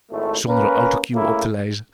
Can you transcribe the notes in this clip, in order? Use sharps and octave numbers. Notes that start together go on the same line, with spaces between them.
G#1 A2 A3
A#3 C#4 A#4 B4
C#3 A3 A#3 E4